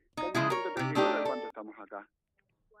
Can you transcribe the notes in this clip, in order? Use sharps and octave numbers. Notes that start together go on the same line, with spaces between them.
D#4
C#3 F3 G#3 E4
A#4 C#5
C3 G4
A3 D4 D#4 G4
A4